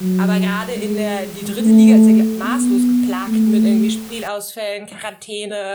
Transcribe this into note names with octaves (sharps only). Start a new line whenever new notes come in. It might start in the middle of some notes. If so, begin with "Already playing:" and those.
Already playing: F#3
G#3
A3
B3
A3